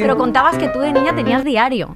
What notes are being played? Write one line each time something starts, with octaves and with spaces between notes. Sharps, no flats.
A3
D#3
B5
C3
D#5
B2
C5
A#2
C4